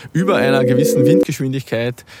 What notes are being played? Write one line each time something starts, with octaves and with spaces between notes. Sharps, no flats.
A3 C#4 F#4 B4
B4
C5
A#4
B3 D4 F#4 B4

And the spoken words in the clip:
Über einer gewissen Windgeschwindigkeit